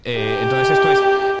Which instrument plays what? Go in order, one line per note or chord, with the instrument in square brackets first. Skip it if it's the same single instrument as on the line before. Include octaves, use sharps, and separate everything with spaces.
[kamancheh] G4